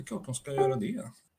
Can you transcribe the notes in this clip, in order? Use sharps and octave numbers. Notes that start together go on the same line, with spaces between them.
G4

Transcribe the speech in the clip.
är klart de ska göra det.